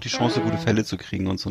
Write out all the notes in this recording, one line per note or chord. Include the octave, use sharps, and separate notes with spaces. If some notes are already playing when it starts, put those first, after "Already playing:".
C4
D#3
E3
G#3
E3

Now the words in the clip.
die Chance, gute Fälle zu kriegen und so.